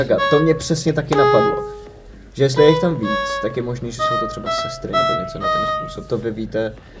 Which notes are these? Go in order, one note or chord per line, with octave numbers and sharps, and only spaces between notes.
C#5
G#4
B4
C#5
D#5
E5
E5
D#5